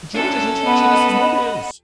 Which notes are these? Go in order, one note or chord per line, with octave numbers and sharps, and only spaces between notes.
F#2 A2 C#4 D4 A4
B3 D#5 F#5 B5